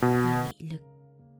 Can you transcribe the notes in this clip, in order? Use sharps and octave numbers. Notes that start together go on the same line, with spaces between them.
B2